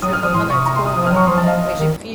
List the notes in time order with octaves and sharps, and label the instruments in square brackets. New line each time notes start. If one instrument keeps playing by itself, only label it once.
[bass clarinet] F#3 [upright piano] D#6
[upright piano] F6
[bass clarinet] F3 [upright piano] D#6
[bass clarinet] A2 [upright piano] C6
[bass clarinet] C3 [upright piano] C#6
[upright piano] A#5
C6
D#6
[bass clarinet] F3 [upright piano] D#6
[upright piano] F6
[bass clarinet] F#3 [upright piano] C#6
[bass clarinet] F3 [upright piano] C6
[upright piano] A5
[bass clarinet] F3 [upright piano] D#5
[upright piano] F5
D#5
[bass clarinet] D#3